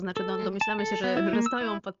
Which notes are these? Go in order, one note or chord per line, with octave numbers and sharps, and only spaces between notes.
A4
A5
A4
B3
E4
A#3
E6
E4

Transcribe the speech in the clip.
znaczy no, mhm. domyślamy się, że, że stoją pod